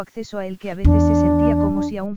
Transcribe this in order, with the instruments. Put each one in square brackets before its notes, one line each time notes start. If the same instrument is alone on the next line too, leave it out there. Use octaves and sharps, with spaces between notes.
[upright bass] E2 [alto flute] D4